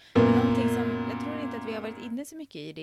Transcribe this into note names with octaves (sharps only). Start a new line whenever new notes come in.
F#2 A#2 B3